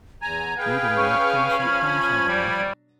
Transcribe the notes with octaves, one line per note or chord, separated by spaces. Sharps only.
E2 G#5 A#5 G#6
G#4 B4 F5 G5
C#4 C#6
F3 B5 G#6
G3 D5